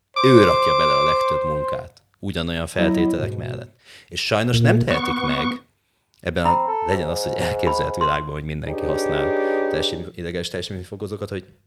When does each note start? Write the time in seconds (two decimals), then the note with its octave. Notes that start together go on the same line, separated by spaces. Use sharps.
0.17 C5 D6
2.78 F#3 B3 E4 D#5
3.18 G#2 B2
4.53 A#2
4.90 B3 C#6
6.45 C4 A#5 B5
6.68 A4
6.94 G#2
7.67 B5
8.01 C6
8.66 D4 D#4 G4 G#4 B4 C#5